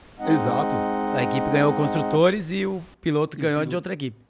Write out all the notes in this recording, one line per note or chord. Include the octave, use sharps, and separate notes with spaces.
G#3 C4 D#4 D#5 F#5